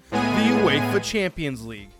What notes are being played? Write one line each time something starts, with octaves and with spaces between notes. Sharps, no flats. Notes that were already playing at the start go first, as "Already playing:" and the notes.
A2 G#3 B3 G#4 G#5 D#7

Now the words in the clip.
The UEFA Champions League.